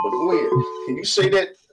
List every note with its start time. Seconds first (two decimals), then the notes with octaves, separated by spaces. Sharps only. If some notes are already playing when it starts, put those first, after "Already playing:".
Already playing: A5 C6
0.12 F#4
0.32 A4
0.52 F#4